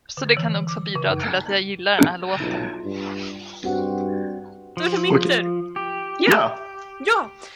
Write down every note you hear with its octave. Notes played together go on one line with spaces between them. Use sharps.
D3
E3
D6
C#3
F#2
B1 E4 F4
G2
G2 C4 F#4 F#5
F3
G4